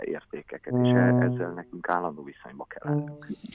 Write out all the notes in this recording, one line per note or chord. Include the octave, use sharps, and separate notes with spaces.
B2
D3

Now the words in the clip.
értékeket, és e, ezzel nekünk állandó viszonyba kell lennünk.